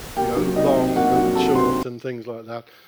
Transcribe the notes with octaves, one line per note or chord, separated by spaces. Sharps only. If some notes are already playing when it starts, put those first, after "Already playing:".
A#3 G4 G5
F#3
C3 D#4 D#5
C3
A#3 F#4 F#5
F#3 F#4 F#5
C3 A4 A5
C3 C5 C6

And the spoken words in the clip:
you know, long and short and things like that.